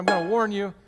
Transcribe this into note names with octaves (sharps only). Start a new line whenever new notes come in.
G#5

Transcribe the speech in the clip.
I'm going to warn you.